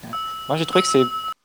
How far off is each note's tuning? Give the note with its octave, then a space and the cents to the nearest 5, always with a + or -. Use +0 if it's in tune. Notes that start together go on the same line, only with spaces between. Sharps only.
E6 -15
E6 -25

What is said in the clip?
Moi, j'ai trouvé que ces